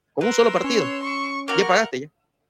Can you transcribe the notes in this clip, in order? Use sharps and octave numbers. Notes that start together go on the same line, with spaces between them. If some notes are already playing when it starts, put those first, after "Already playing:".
A#4 B4 C6 E6
C#4 C#5
C#6
A#3 F#4 A#4 F#5 F6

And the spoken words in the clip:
Con un solo partido. Ya pagaste, ya.